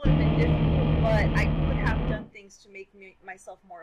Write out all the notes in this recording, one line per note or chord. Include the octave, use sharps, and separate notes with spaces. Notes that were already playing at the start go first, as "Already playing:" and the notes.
D1 A1 D#2 D4